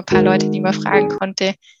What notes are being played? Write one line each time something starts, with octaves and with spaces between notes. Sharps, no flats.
D#3 G#3 F#4 A#4
G#4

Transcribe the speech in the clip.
ein paar Leute, die man fragen konnte.